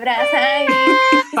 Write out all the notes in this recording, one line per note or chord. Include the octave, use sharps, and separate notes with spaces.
D5
C5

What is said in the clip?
pra sair. E